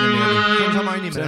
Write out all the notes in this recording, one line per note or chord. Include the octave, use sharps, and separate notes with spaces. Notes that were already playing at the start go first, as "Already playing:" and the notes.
Already playing: G#3